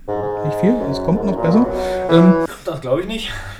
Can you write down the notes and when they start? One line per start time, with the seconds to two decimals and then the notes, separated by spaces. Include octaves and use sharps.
0.08 G#2
0.22 G#2
0.80 F#2
1.15 G#2
1.23 F#2
1.37 A#2
1.52 B2
1.66 F#3
2.09 E3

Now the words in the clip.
nicht viel, es kommt noch besser. Ähm, das glaube ich nicht.